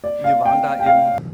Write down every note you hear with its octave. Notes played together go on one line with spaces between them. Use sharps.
D5
F5
G5
G5
F5